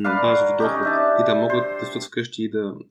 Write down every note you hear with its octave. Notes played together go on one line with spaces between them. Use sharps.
A#4 B4 D5 F5
F#3
C#4 D#4 G4
D4 E5 A5
C5